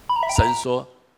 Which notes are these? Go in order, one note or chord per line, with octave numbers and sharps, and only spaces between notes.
B5
A#5
E5
G5
A#5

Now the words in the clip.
神说